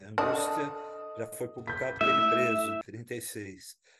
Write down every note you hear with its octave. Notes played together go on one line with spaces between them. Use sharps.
D4 A4 D#5 D#6
G6 B6
A3 E4 E5